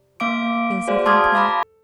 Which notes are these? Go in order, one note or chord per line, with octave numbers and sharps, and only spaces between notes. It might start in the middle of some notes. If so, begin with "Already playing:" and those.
A#3 F5 D6 D7
F#4 G#4 C5 D5 F5
A5 C6 D6 D#6 F6 G#6
F5 A#5 B5 D6